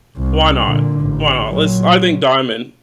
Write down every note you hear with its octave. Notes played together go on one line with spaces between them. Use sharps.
C2
A#2 D3
A1
A#2 F#3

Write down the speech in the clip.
why not? Why not? Let's. I think Diamond.